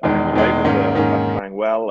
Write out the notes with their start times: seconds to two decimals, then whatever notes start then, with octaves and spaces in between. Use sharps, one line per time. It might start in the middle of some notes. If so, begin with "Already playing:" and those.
0.03 E1 E2 D#3 G#3
0.33 E1 E2 D#3 G#3
0.65 G#2 D#3 A#3 C#4
0.95 G#2 D#3 A#3 C#4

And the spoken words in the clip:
I think the Ravens are, are playing well.